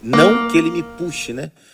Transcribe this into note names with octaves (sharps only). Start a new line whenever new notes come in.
A#3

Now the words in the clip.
Não que ele me puxe, né?